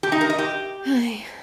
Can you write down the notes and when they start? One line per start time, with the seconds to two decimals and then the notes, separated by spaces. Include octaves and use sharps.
0.03 G4
0.12 D#4
0.21 A#4
0.30 D#5
0.38 G4